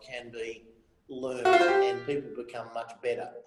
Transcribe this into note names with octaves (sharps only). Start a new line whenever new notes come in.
F#4
F4
C5
G4